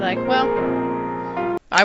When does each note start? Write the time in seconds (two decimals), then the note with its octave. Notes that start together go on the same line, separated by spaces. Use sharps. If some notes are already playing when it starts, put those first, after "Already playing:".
Already playing: A#1 A#2 G#3 C4 C#5
0.17 C5
0.25 A#4
0.34 G#4
0.43 A#4
0.56 A#1 A#2 G#3 C4 G#4
1.37 G3 F4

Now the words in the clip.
like, well, I